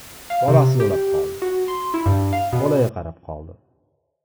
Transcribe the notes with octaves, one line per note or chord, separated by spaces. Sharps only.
F5
C3
G4
F#4
C6
E4
G2
F5
B2